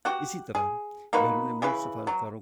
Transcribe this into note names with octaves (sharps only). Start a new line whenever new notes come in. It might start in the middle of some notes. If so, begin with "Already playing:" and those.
F#4 G4 F#5
G#4
A#3 D#4 F#4 B4
C#3 E3 B4
F#3